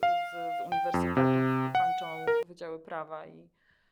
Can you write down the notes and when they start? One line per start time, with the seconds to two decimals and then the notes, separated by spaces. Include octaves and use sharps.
0.03 F5
0.72 G5
0.94 F2
1.17 C3
1.75 F#5
2.27 A#4